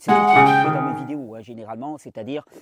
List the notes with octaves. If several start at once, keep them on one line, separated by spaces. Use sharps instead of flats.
G#3 F#5
F#5
C#3
G5
D#3